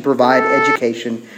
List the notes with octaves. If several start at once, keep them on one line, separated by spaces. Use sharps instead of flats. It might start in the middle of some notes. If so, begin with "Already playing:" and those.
A4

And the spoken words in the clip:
provide education